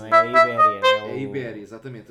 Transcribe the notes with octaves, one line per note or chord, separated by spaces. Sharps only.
E5
E5
D#5
C5